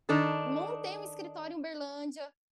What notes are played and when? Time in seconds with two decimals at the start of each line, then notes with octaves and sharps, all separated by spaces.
0.09 D#3 D4 D#4 A4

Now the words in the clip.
montei um escritório em Uberlândia,